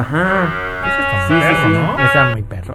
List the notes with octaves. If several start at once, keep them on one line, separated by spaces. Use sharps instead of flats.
F#2
C#4
E3
C#4